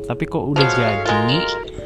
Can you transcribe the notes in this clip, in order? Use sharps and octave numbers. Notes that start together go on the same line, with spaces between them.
F3 G#3 B3 C#5 F5
G#3 F4 A#4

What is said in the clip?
Tapi kok udah jadi